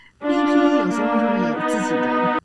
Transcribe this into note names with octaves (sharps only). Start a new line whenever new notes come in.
D4 F4
A#3 D4
B3 D#4